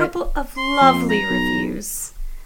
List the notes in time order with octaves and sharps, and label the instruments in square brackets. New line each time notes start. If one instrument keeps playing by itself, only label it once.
[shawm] C6
[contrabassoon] F2
[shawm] A#5
[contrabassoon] B1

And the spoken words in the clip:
couple of lovely reviews.